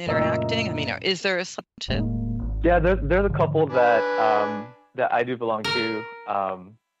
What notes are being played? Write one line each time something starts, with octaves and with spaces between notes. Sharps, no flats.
F#1 A#2 A3 D#5 A#5 E6
D#1 A2 G#3 A#3
G#1
G#2 D3 F3
D4 B4 G#5
A#4